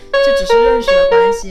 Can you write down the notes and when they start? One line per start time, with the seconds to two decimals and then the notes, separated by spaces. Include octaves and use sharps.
0.14 C#5
0.50 A#4
0.88 C#5
1.12 A#4